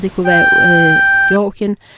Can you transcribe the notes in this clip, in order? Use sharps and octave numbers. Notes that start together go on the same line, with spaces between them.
G5